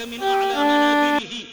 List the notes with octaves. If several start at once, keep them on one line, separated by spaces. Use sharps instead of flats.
G4
D4